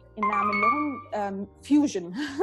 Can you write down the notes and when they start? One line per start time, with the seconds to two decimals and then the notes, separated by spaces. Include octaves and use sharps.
0.23 C6
0.33 D6
0.43 D#6
0.53 C#7
0.63 D6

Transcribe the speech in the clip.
إن أعمل لهم فيوجن